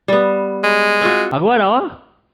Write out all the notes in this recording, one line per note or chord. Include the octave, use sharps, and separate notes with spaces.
G3 B3
G#3
C4 F4 F#4